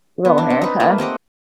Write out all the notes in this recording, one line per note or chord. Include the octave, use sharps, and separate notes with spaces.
B3
D4
C4
D#4 B4
A3 A#3 B4
C4 G4 D#5 F#5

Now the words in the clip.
rural America.